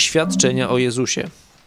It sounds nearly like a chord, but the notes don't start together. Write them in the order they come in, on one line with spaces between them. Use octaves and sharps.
F#3 C4 G3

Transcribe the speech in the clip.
świadczenia o Jezusie.